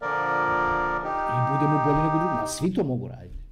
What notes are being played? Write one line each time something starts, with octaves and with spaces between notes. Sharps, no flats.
A#2 D3 F3 A#3 A#4 D5
D#4 G4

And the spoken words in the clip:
I bude mu bolje nego drugima. A svi to mogu raditi.